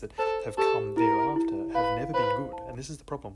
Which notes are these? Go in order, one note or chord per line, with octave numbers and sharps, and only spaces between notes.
A4 C5
G4 A4
E4 A#4
E4
B4 F5
B4 C5
A5